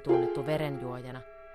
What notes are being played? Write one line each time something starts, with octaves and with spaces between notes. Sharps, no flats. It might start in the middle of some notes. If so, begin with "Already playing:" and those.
F4 G#4 A4 G5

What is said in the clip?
tunnettu verenjuojana–